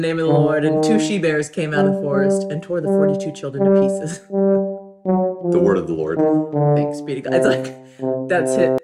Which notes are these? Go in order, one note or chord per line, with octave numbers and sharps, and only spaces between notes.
D3
D#3
G3
G3
G3
G3
G3
F#3
F3
D#3
D3
C3
C3
C3